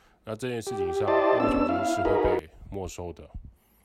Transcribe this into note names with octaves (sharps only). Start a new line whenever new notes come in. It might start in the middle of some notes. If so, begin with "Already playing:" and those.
G4
E4 G4 C5 D5 D#5 A5
B3 C#4 D4 E6
E4 F5
D#4 F#4 G#4 A#4 B4